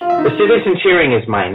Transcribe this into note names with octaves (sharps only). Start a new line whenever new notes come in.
F4
E5
D#4